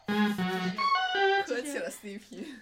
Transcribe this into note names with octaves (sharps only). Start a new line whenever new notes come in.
G#3
F#3
C#6
F#5
G4